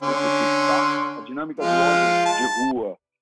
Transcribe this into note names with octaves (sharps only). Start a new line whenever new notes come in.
D3 C#4 C6
F3 G#3 F4
A5